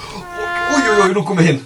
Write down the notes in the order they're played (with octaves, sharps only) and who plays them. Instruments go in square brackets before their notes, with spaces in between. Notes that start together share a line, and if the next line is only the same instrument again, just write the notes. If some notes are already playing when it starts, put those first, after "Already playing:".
[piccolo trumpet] F4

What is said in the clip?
Oi, oi, oi, nå kommer jeg inn.